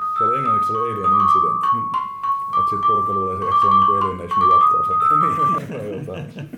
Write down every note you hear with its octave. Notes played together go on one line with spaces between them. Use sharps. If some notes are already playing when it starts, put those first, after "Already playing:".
Already playing: D#6
E6
D#6
C#6
D#6
D6
C#6
D6
C#6
C6
C#6
D6
D6
D6
C#6
D6
C#6
D6
C#6
C6
C#6
D6
D6
D#6
D#6
E6
D#6
D6
D6